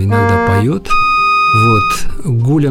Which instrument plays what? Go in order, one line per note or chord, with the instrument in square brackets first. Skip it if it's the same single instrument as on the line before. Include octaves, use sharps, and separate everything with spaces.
[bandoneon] A#3
D#6